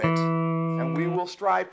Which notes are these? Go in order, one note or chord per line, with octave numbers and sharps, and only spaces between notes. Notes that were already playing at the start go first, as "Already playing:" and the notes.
E3